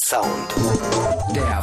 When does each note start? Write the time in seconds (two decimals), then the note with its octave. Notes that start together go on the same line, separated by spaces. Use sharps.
0.23 G#2 F3 G#3 F4 F5
0.51 D#4 D#5
0.80 A#1 A#2 F3 G#3